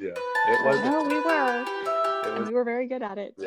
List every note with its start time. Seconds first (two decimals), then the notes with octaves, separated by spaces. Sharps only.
0.16 B4
0.35 A5
0.54 A5
0.72 B4
0.91 B4
1.10 B4
1.29 G4
1.48 G4
1.67 G4
1.86 E5
2.04 G4
2.24 G4